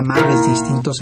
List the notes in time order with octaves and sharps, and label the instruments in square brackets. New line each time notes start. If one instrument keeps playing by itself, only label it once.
[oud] D#3 A#3 E4